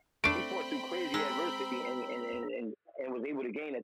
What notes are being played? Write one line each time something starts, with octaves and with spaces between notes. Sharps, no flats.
A3 C4 D4 G5 B5 D7
G#3 A#5 E6 B6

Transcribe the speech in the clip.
he fought through crazy adversity and and, and, and, and was able to gain a